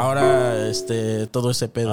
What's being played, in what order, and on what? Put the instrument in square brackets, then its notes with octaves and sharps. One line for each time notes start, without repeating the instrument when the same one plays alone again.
[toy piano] C#4 F#4 A4 E5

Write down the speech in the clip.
Ahora, este, todo ese pedo.